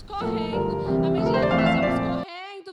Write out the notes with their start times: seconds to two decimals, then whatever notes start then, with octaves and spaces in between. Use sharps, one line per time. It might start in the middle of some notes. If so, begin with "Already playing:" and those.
0.20 A2 F3 A#3 A4
0.52 G2 D3 F3 A#4
0.86 E2 C3 G3 C4
1.17 D2 C3 F3 A4
1.26 A#4
1.34 C5
1.42 D5
1.50 F2 E3 A3 C4 F5
1.59 E5
1.66 F5
1.74 E5
1.83 A#2 F3 C4 D5